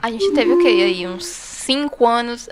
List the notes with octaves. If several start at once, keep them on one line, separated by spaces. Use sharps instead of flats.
G4
D4
F4